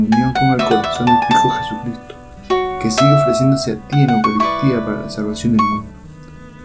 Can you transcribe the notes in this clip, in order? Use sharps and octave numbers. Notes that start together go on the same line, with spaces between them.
G#5
F#5
F#4 B4 D5 E5
F#5
E5
F#5
A5
G#5
A5
F#4 C#5
E5
F#5
F#5
C#6
E4 B4 D5 C#6
C#6